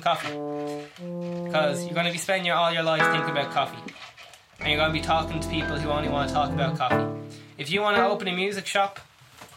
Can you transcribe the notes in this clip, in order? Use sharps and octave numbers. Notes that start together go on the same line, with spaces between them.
D3
F3
E3 G#3 B3 E4
F1 E4 C#7
G6
C3
D3 E3
A2 D3 D4
A#3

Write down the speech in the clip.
coffee, because you're gonna be spending your, all your life thinking about coffee, and you're gonna be talking to people who only want to talk about coffee. If you want to open a music shop,